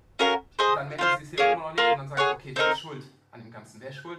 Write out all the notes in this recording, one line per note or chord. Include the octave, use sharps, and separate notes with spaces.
C#4 F#4 A#4 F5
G#4 C5 D#5
F4 C5 F5
A#3 C#4 G#4 C#5
A#3 F4 A#4
G#4 C#5 F#5
C4 D#4 A#4